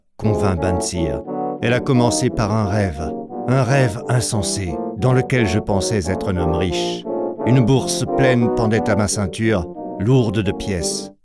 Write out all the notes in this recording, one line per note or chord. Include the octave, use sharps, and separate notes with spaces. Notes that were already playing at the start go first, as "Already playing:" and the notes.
D2 C3 F3 G#3
A#2 F#3 A3 C#4 E4
A#1 A2 F#3 A3 C#4
D3 F#3 B3
D#2 D3 F#3
G2 D#3 F#3 A#3 D#4
D#2 C#3 E3
C2 A#2 G3 A#3 D#4
D#2 C#3 F#3 A#3
B1 A#2 G3 B3
C2 A#2 F#3 A#3 D#4
G#1 G2 D3
G2 E3 G3
A2 F3 A#3
G2 D3 F#3 B3
A#2 F#3 A3
A#1 G#2 D#3 F#3
A#1 A#2 F3 A3 C#4
D3 F3 A#3 D4 G4
A#1 A#2 F3
A#1 G#2 F3 A3 C#4
D#2 C#3 E3 A3 D4
D2 C3 F3
D3 G3 C4 F4 A#4
B2 F#3 B3 D#4 F#4
B1 A#2 G3 B3 D4
G2 D3 F#3
F#2 D3 F3
C2 B2 F#3 A#3 D#4
D#2 D3 G3 C4
A2 F#3 A#3 C#4
G#1 G2 D3 G3